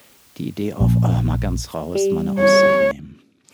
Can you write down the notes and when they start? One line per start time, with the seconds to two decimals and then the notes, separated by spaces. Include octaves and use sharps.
0.80 A#1
1.95 G3
2.39 C#5